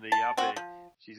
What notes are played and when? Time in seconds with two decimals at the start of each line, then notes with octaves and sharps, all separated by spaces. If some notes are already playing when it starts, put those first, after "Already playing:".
0.12 A5
0.37 C4 F#4
0.56 F3